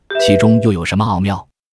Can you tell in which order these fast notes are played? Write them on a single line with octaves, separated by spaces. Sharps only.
G4 E5 B4